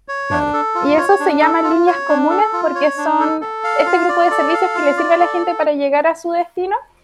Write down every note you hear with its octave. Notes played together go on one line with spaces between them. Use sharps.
C#5
D4
A4
F4
C#5
D4
A4
F4
C#5
D4
A4
F4
C#5
D4
A4
A4
F5
F4
D5
A4
F5
F4
D5
A4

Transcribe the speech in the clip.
Claro. Y eso se llama líneas comunes porque son este grupo de servicios que le sirve a la gente para llegar a su destino.